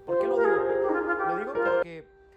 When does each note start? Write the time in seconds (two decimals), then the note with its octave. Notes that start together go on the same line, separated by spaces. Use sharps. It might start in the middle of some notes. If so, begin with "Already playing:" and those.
0.08 F4 C5
0.19 G4
0.32 F4 A#4
0.44 G4 G#4
0.58 C5
0.69 A#4
0.81 G4 G#4
0.89 D#4
0.93 F4
1.06 F4
1.18 G4
1.55 F4 A#4
1.65 C5